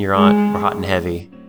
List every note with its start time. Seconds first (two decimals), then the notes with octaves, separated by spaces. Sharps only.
0.15 G#3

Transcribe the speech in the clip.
your aunt were hot and heavy.